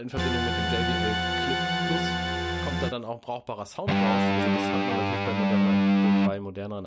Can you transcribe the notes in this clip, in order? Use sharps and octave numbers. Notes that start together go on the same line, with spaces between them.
E2 F3 F#5 A6
D2 G2